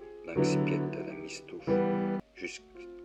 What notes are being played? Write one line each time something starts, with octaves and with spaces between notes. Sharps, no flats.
D3 F#3 B3 E4
E3 G3 B3